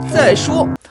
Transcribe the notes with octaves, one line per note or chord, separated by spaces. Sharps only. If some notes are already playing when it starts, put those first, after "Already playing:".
Already playing: C2
A#2 G#3 D#4
G1
F2 C3